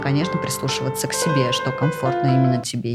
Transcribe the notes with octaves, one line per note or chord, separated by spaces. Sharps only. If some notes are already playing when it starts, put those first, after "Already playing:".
Already playing: G1 G2 D3 G4 A4
C5
A4
C5
B4
C5
C5
B4
F4
E4
E4